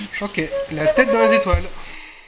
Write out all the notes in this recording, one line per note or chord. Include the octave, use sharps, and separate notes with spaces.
C#5
D#5
C#5
C#5
C#5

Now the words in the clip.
Ok, la tête dans les étoiles.